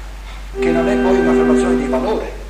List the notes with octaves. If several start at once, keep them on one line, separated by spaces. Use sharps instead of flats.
B3 G4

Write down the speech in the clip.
che non è poi un'affermazione di valore,